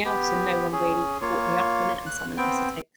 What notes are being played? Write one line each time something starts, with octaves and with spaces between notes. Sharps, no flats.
B3 G4
C#4 G#4
A#3 F4 C#5
F#6
B3 C4 G5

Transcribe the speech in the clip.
else and no one really caught me up on it and someone else had take,